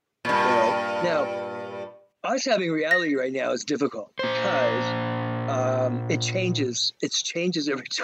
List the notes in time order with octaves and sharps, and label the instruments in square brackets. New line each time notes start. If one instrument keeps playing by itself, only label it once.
[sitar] G2 A#2
[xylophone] A#6
[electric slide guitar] A#2 C5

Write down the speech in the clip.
You know, now us having reality right now is difficult because um, it changes. It changes every